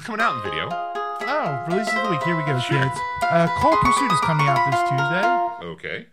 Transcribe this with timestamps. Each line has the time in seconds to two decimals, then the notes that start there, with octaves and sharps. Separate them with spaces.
0.20 C5 D#5
0.45 G#4
0.71 F4
0.95 G#4
1.20 G#4 E5
1.46 F4
1.70 F4 E5
1.87 E5
1.96 C5
2.04 D#5
2.21 B4 E5
2.47 F4
2.72 B4
2.96 B4
3.22 F4 F5
3.47 B4
3.61 B5
3.72 G#4 C6
3.85 C#6
3.97 B4 D6
4.10 D#6
4.22 A#4 D6
4.39 C#6
4.47 F4
4.56 B5
4.72 F4 C6
4.98 A#4
5.23 F4